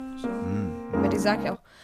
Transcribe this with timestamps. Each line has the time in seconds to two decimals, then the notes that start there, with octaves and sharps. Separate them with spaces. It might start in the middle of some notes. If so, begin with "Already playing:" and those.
Already playing: C4
0.24 A#3
0.93 C#2 C#3 G#3 A#3 D#4 A#4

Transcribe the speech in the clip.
So. Hm, ja. Weil die sagt ja auch,